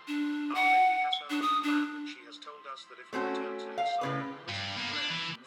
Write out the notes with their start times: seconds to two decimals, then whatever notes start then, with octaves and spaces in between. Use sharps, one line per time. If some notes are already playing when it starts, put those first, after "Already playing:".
0.08 D4
0.55 F#5
1.30 D4
1.42 D#6
1.63 D4
3.13 A3 C4 C#4 F#4
3.78 F5
4.01 A2 C#3 B4
4.49 G2
4.76 A#3 B3
4.92 D4
5.10 E3